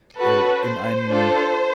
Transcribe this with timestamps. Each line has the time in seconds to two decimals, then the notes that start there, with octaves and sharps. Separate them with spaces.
0.18 C#4 F#4 A4 B4
0.63 C5
1.09 D4 F4 A4